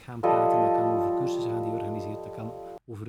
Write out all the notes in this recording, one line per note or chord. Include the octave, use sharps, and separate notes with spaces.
F3 G3 A4 D#5